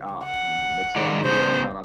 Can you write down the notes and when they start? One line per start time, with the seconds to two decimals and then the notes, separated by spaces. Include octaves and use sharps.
0.24 F#5
0.96 D#3 G#3 D5
1.25 C#3 B3 C5